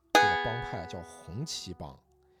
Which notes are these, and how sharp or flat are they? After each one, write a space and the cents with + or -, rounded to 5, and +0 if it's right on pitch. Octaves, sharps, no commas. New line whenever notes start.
B3 +0 G#4 -15 F#5 +0